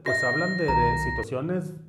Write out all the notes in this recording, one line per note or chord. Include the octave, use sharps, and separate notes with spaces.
F#4 D#5 E5 A#6
B1 D#3 A#5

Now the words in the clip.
pues hablan de, situaciones